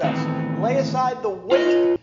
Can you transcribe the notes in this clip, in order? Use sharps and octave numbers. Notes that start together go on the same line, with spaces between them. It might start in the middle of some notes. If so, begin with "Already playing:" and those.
A2 D#3 E3 B3 C4
F4 B4 C#5 D#5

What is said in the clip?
us. Lay aside the weight,